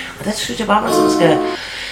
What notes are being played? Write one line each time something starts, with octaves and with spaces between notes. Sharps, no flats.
A3 D#4 F4 F#4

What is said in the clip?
Og der synes jeg bare, man sådan skal